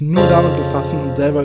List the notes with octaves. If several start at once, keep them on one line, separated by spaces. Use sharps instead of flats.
F2 C#3 F3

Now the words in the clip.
nur damit befassen und selber